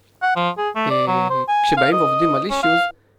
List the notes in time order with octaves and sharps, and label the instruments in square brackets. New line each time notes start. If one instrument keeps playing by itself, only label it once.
[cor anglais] F#5
F3
G#4
A3
D5
F#3
C5
G#5
F5
D#5
C#4
F5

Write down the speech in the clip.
uh, כשבאים ועובדים על אישיוז,